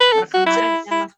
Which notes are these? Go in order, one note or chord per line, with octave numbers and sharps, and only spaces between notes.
B4
A4
F#4
E4
E4